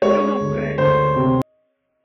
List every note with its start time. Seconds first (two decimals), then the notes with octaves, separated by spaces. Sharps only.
0.02 G#3 C#5
0.40 D2
0.78 D2 C5
1.16 C3